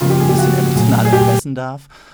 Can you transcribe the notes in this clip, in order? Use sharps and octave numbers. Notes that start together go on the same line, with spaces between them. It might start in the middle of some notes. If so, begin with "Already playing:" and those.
C#3 F3 A#3 F4
G4
G#4
G4
F#4
A#2 F#3 A3 G#4
G#4
G4